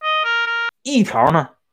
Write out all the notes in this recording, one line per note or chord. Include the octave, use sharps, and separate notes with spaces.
D#5
A#4
A#4